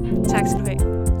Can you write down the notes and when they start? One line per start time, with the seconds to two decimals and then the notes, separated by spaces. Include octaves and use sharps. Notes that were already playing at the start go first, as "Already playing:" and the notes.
Already playing: A#2
0.11 F#3 A3 C4
0.29 A#2 G5